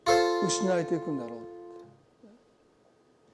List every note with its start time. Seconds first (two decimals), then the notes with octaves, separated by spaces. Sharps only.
0.07 F4 A4 C5